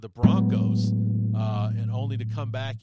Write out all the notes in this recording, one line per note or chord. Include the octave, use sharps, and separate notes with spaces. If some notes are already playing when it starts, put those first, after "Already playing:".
A2 F#3 G#3 B3